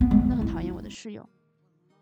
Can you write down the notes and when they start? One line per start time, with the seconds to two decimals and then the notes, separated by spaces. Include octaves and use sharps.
0.01 B3
0.11 G#3
0.21 G#3
0.31 A#3
0.41 E4